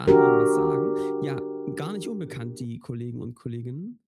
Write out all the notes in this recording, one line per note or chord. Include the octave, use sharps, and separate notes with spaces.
D4 F#4 G4 A#4